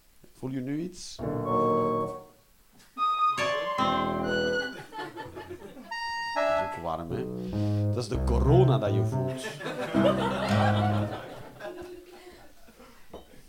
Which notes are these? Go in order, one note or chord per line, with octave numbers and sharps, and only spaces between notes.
B1 A#2 D3
D#2 F#3 C#6
D#6
C#5 D5 A5 C6
E1 C4 G5
B4 F#6
A#5
D4 E5 G#5
B1
G#2
C2
C3
A2
C3
C2
G#2 G4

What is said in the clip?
Voel je nu iets? Waarom? Het is ook warm, hè? Dat is de corona dat je voelt.